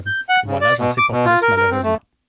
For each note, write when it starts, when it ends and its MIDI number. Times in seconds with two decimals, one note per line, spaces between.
0.06 0.20 91
0.29 0.40 78
0.47 0.57 49
0.61 0.74 74
0.79 0.91 47
0.98 1.06 86
1.11 1.25 47
1.26 1.39 65
1.42 1.56 70
1.57 1.70 70
1.71 1.81 60
1.83 1.95 57